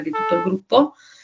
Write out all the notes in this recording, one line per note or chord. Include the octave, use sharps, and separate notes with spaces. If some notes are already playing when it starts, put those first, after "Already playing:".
A4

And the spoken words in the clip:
di tutto il gruppo,